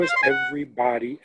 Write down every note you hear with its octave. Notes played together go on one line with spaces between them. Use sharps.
C5
F5
C6
G#5
F#5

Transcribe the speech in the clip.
is everybody